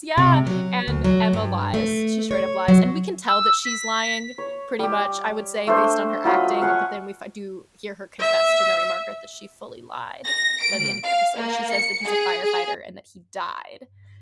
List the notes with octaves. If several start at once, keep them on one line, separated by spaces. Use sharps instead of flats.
C3
F#3
D2
F#3
G2
A3
C#5
F#3
E6
B6
C#5
G3 G4
A3 D4 C5
F#3 F4 D#5 B5
F5 F#5 G#5 C#6
E5
A#6
D7
F5
A#3
C#7
G#4
G#4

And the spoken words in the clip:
Yeah. Mhm. And Emma lies. She straight up lies. And we can tell that she's lying pretty much, I would say, based on her acting. But then we fi- do hear her confess to Mary Margaret that she fully lied by the end of the episode. She says that he's a firefighter and that he died.